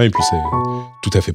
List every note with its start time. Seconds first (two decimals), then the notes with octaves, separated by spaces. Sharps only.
0.15 B5
0.19 F#5 A5
0.45 B5
0.52 B2 A5 C#6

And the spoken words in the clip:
et puis c'est tout à fait